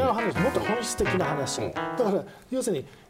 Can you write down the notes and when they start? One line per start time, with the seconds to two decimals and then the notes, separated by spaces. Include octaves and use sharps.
0.18 A#3 D#4 E4
0.35 F3 B3 D#4 F4
0.64 D#4 F#4 C5
1.05 G#3 D#4 G4 C5 C#5
1.20 C#3 G#3 B3
1.76 D#3 E3